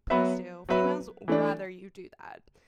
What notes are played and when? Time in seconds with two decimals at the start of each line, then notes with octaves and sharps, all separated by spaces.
0.10 F#3 B3 F#4 B4 E5
0.69 F#3 B3 F#4 B4 E5
1.28 E3 A3 D4